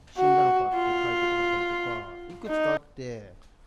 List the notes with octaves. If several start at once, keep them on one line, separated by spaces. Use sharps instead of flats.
F#4
F4
D#4